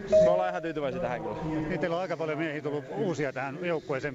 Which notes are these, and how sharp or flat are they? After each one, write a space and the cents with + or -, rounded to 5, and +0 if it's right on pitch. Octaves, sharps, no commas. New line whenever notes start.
D#5 +15